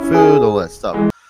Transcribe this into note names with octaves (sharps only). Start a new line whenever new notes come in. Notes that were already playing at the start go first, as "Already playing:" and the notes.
Already playing: C#4 E4
G#4
E3 G#3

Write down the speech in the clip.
food, all that stuff.